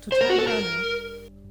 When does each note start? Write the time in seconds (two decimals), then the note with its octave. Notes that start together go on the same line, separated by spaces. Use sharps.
0.12 C5
0.21 A#4
0.30 F#4
0.39 A4
0.47 A#4